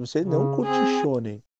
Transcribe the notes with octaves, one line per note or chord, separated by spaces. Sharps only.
C#3
C4 G#4